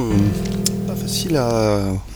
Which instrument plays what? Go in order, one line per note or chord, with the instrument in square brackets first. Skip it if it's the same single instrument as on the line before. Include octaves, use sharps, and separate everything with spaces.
[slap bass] D#1 F3 G3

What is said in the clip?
euh, pas facile à